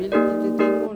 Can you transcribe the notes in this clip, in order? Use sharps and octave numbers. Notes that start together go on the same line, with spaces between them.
A#3 D#4 G4 A#4 D5
A#3 D#4 G4 A#4 D5